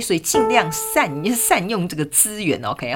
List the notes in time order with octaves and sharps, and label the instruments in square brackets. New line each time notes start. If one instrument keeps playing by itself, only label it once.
[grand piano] A4